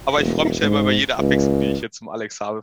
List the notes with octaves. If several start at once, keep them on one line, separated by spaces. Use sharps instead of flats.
E1
G#2
C#2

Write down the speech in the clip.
Aber ich freue mich ja immer über jede Abwechslung, die ich jetzt zum Alex habe.